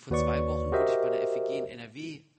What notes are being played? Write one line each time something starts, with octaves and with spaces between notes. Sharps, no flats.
D#2 F#4 B4 C#5 D5 C#6
F#4 G4 A#4 C5 D#5 E5